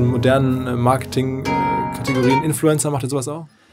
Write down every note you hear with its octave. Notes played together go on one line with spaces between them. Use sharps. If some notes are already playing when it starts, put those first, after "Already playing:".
Already playing: F#1 E2 B2 G#3 B4 C#5
C#2 B2 F#3 A#3 G#4 A#4
C#5
C5
B4
A#4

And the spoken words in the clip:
modernen äh, Marketing-Kategorien. Influencer macht ihr sowas auch?